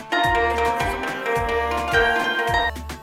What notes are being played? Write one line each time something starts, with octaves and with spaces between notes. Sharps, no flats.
F4 A#5
A#3
A#3
G3
G3
A#3
A#3
F4
F5
A#3 G5
F4
G5
A#3
A#5